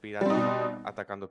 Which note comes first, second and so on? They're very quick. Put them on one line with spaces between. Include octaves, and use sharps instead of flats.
G3 C4 D#4 B2